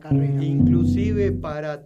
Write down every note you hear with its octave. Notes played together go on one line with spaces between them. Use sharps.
C#3
F1 F#2 D#3 B3